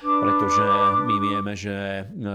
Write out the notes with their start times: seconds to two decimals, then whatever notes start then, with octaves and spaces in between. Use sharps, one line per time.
0.02 D4 B4 D6